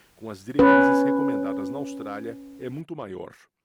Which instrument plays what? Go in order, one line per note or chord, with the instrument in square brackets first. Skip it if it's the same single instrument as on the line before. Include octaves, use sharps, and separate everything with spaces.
[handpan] C#4 B4